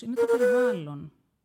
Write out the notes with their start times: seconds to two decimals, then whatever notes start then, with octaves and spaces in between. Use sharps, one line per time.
0.17 A#4
0.28 A#4
0.39 B4